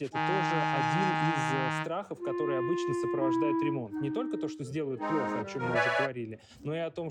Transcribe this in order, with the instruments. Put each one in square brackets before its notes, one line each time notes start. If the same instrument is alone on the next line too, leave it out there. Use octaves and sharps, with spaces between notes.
[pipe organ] D#3 [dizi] G#5
[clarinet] F4
E4
D#4
[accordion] G#3 C4 D#4
G3
F2 D#3 F3 A#4
B4 C#5 D5 E5 G#5